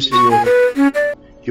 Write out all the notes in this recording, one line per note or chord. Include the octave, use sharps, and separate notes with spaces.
C#6
G#5
B4
C#4
D5